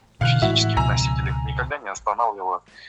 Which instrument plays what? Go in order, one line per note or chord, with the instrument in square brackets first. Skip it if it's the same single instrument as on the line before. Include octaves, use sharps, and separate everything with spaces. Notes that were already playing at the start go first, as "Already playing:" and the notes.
[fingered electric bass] B2 D3 E3 [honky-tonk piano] F5 F#6 F7
[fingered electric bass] A2 E3 G#3 [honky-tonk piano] E4 F#4 E5
[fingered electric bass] C#2 B2 F3 [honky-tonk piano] G#5 A#5 E6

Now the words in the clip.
на физических носителях никогда не останавливала